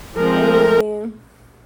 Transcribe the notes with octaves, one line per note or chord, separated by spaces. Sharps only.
F3 G#3 C4 A#4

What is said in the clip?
é,